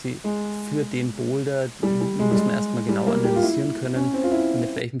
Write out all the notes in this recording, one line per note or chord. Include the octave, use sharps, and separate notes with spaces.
G#3
G3
G3
G#3
G3
G#3
G3
A#3
G4
F4
E4
C#4
C4
F4
E4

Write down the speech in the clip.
sie für den Boulder, muss man erstmal genau analysieren können, mit welchem